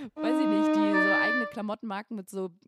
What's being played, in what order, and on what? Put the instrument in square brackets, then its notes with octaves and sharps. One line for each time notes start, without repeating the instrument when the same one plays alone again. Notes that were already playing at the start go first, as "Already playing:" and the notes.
[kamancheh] D#4
[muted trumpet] D5